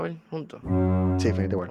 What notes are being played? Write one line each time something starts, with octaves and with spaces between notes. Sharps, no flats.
F#2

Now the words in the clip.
ver juntos. Sí, Infinity War.